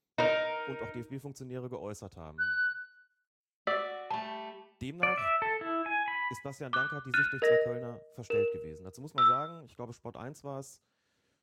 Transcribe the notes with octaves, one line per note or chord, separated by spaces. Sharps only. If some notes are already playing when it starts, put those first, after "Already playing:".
D#4 A#4
F#6
F#4 D5 E6 B6
G3 A3 A5
D5
E5
A4
E4
G#5
B5
D6 F#6
F6 F#6 A6 D#7
A#4 D#5 A#6
A#4 E7
E6